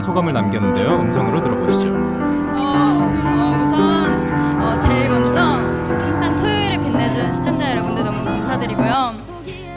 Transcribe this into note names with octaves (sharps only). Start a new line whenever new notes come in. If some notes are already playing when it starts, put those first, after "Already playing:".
Already playing: A1 G2
A1
G2
B3
F2
G3
B3
G3
E2
D4
D4
D3
G2
D3
D3
G3
E2
D3
E1
B2
B3
E2
E2
G1
D3
G1
D3
C3
F3
C3
F3
C3
C2
C2
C3